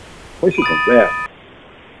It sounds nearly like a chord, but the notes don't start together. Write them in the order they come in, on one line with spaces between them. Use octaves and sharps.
D#7 D7 B5 D#6 A6